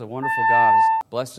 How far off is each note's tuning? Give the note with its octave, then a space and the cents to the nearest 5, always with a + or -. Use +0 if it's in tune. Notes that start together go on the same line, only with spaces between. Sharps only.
A5 +20